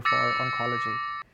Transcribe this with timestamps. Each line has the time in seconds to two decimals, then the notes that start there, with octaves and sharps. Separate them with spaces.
0.05 D6 E6 A6 A#6 C#7